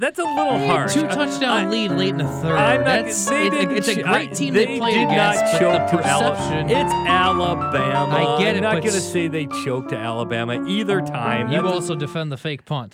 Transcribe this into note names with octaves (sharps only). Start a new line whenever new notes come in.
A5
G5
C#3 F5
G3
C#4
E4
C#3
F1
C#5
C#4 D5
E4
A3 C#5
C#4
C#3
G3
A#3
A#5
D4 A5
G5
F5
A3 E5
D5
E5
G2 F5
G3 G5
C#2
F3 A5
A#5
F2 C#6
D6
D3
E6
G3 D6
A#5
A#3
G2
F3
C#4
C#4 D6
E4
F3
C#4
D3
A3
F3 D6